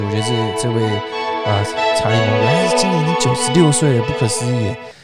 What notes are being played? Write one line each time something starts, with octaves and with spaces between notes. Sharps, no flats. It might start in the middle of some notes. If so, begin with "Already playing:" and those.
Already playing: A3 E4 A4
F#5 B5
B3 E4 A4 F#5 B5
A5 C#6
F#5 B5
E5 A5
B3 A4 C#5 F#5
E5 A5
A5 C#6
B3 A4 F#5 B5
E5 A5
B4 E5